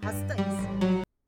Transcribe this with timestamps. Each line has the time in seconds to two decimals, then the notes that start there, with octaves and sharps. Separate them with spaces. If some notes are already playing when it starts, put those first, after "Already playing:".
0.03 G2
0.38 G3
0.59 A1
0.81 F#3